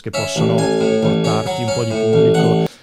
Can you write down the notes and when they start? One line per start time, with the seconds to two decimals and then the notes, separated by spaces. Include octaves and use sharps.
0.14 C#4 E5
0.36 A1
0.58 A1 G#5
0.80 A2
1.03 A1
1.24 C#4
1.47 F#3
1.68 C#4
1.91 A2
2.13 A1
2.34 A1 F#5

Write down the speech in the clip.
che possono portarti un po' di pubblico